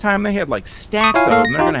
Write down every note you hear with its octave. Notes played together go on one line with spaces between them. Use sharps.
C#6 D#6
E4 F4 C#5 F5 G#5
A#3 A4 F5
A#6
D#4 F4 G4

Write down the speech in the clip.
time, they had like stacks of them. They're gonna